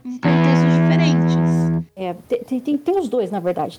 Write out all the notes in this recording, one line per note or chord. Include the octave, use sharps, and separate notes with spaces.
E2 E3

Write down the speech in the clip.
em contextos diferentes. É, tem, tem, tem, os dois, na verdade.